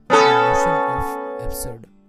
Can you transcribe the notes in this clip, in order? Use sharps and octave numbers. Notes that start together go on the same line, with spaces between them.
B3 C#4 A4